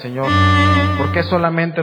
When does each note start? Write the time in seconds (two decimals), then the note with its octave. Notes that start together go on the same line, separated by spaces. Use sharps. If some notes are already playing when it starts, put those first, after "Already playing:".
0.25 F#2 D4